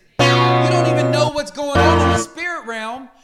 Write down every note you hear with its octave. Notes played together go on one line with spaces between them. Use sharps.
B2 B3 C#4 F4
F2 A2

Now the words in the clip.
You don't even know what's going on in the spirit realm